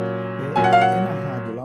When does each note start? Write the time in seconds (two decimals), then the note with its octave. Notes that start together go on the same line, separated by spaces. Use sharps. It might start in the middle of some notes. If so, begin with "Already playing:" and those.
Already playing: A#2 F#3 C#4
0.56 A#2 F#3 C#4 G#5
0.64 F#5
0.73 F5
0.81 F#5